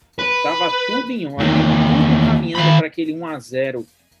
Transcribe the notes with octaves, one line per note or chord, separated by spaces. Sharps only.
B4
E2 D#3
D#3 B5